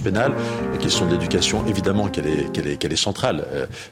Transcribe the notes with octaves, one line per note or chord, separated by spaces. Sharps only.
C#4
A#2 G#3
A#3
C2
A#2 G#3
C2
A#2 G#3
C#2 C4
C3 F3 G#3